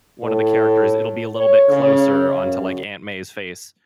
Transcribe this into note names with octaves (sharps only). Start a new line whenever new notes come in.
A2
C#5
C#3
F#2